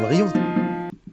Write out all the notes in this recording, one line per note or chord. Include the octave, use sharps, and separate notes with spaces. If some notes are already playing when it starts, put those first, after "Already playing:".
Already playing: D#4 F4
D#4
F3
F3